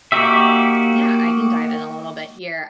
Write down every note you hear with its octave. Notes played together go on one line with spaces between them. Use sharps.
A#3 D#4 F#4 G4 E5